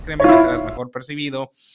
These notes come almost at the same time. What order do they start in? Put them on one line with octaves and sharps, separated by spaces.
C#5 F4 E4